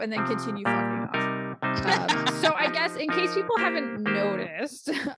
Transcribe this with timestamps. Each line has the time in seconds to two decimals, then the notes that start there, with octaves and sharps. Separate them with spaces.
0.16 C3 F3 C4
0.65 A#2 G3 A#3 G4
1.14 C3 G3 D#4 A#4
1.62 C3 G3 D#4 C5
2.10 C3 D#3 A#3 D#4 A#4
2.60 F3 D#4 G4
3.09 F3 D#4 A#4
3.57 A#3 G4 C5
4.06 D#3 A#3 G4 C5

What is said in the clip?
and then continue fucking off um, so i guess in case people haven't noticed